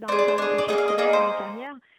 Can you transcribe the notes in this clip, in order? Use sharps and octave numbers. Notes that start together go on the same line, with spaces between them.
D4 G#4 C5
D5
C5
D4 G#4
D5
A#3 D#4 G#4 D#5
F5
D#5
A#3 D#4 G#4 D5
C5